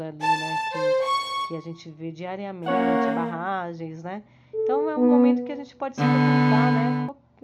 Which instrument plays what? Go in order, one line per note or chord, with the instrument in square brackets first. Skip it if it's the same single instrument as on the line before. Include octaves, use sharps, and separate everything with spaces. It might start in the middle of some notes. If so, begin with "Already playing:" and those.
[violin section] A5
C5
C#6
[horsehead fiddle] A#3 [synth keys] C#4 C#5 F#5
[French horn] A4
B3
[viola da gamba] D3 B3